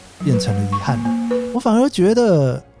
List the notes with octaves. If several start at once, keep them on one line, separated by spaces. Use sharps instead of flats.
F#3
B4
G#3
C#6
A#3
A#3
B4